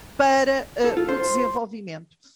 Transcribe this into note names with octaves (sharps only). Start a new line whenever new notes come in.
A4
F4
C5